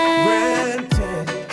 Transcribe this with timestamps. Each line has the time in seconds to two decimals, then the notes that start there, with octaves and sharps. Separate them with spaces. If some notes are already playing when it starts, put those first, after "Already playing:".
Already playing: E4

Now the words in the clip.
granted.